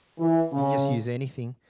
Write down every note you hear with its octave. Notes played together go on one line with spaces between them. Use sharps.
E3
C#3